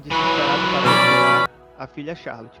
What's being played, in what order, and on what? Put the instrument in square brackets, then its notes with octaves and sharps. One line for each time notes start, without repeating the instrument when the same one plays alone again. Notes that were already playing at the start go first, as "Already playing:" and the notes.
[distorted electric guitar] E3 F#3 [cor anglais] B4
[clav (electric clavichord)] B2 [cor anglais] C#4 [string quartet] D5 B5 D6